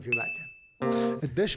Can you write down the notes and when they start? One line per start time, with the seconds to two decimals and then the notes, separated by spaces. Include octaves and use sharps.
0.12 E7
0.82 C3 A#3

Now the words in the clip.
في مأتم. قديش